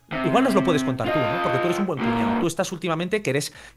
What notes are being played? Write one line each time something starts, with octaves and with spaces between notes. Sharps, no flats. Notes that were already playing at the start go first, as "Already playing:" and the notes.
C3
F4 D#5
C#2 A#3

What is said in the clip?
igual nos lo puedes contar tú, ¿no? Porque tú eres un buen cuñado. Tú estás últimamente que eres,